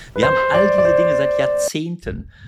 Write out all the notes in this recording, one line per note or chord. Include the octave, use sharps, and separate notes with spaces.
B4
C5
D5
D5
C5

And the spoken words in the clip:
Wir haben all diese Dinge seit Jahrzehnten.